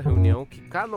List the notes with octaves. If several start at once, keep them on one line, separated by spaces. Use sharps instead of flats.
D3
F2
F#2